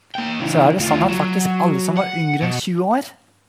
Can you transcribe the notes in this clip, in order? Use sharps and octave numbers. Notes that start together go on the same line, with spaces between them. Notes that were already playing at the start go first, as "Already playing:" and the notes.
A#3 G5
C#3 E3
D2 F4
F#3
F#5
B2